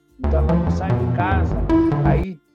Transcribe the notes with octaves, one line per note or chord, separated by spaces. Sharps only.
D2
F3
F2
B2
G#2
E2
G#1
E4
D3
C2